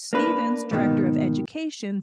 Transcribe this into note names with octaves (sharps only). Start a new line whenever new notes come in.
A#3 D4 B4
D#2 G#2 B2 D#3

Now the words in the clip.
Stevens, Director of Education